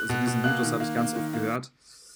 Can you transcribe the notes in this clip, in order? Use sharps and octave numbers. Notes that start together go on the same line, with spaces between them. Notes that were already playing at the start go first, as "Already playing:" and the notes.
Already playing: F#6
B2
B2
A#3 F#6
D#3
A#3
A#3
D#3
A#3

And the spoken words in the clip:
Also diesen Mythos habe ich ganz oft gehört.